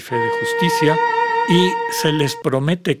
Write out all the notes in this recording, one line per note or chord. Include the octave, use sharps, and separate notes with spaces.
A#4 A#5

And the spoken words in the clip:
fe de justicia, y se les promete